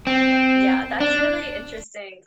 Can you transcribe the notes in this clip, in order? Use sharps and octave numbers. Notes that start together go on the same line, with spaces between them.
C4
D4